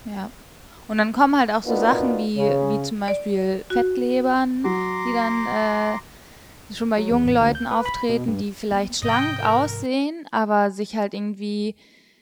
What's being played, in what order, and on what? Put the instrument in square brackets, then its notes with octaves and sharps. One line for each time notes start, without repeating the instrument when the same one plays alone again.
[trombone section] A#3 B3 D4 D#4 F4 F#4
C#3
[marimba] D5
F#4
[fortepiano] F#3 [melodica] A#5 C6 D6
[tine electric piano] F#3
E2
A1
D2
G6
B4
B5
B2
G2
[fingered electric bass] A#3 B3
[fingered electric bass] G#2 C3 F3 [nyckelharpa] D#5 G5
[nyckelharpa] A#4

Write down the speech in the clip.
Ja. Und dann kommen halt auch so Sachen wie, wie zum Beispiel Fettlebern, die dann äh, schon bei jungen Leuten auftreten, die vielleicht schlank aussehen, aber sich halt irgendwie